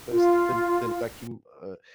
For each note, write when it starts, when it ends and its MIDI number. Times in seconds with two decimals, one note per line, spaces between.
0.11 0.99 65